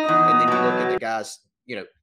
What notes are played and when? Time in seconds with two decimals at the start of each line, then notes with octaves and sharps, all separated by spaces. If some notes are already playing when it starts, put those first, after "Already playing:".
Already playing: D#4 D#5
0.08 E2
0.48 B2 F#3